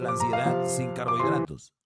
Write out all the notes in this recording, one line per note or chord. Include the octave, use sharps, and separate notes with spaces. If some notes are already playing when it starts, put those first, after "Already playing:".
Already playing: C3 F3
D6
A#5
F5
C3 F3
D6
C3 E3 C6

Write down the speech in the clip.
la ansiedad sin carbohidratos.